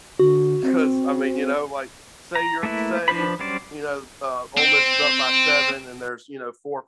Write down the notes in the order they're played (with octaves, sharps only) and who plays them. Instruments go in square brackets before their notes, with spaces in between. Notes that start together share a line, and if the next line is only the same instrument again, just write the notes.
[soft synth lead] D3 [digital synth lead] F#4
[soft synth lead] C4
[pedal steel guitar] A#5
A3 A#3 E4 B4
F3 D4 B4 C5 B5
F#3 G3 C#4 C5 D5
[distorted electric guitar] C4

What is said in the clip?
Because I mean, you know, like say you're say you know, uh, Ole Miss is up by seven and there's, you know, four or